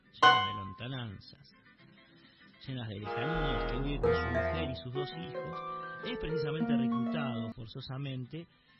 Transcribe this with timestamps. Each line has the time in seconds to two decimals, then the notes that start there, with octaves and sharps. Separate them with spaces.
0.23 F#5 C6
3.04 A#2 G#3
3.34 E1
4.04 E2 F3 A#4
4.35 E5
4.95 F#4
5.12 E3
5.34 C5
5.53 D6
5.83 G6
6.03 A4
6.29 A#4
6.60 A#3
6.92 C#6
7.06 E5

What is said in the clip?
llenas de lontananzas, llenas de lejanías, que vive con su mujer y sus dos hijos, es precisamente reclutado forzosamente